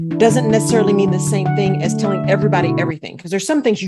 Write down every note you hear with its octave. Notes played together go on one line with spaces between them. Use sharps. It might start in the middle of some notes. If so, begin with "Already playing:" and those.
Already playing: E3
D4 E4
D3 D4
D3 E4
F#3 F#4
D4
D3
D3
D3 F#5
D3
A3
D4 E5
D3
D3
F#4
B2 E4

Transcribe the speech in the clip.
doesn't necessarily mean the same thing as telling everybody everything because there's some things you